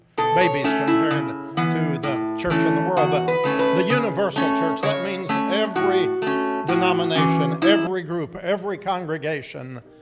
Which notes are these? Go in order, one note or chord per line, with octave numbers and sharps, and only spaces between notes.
B2 A4
C#5
A3 C#4 E5
E4
C#3
E3 B3
A2
E3 A3 C#4
E2 F#4
B4
C#3 A3 C#4
B4
C#3
A3 C#4
C#3 C#5
A3 C#4
A2 F#4
A3 C#4
A2 F#4
E3 C#4
F#2 E4